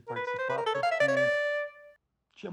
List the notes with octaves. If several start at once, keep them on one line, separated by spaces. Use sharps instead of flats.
A#4
B4
B4
C5
B4
A#4
A4
C#5
F5
E5
D5
C#5
D5